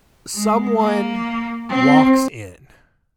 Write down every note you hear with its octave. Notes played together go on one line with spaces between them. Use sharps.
G#3
A#3
C4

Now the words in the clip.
someone walks in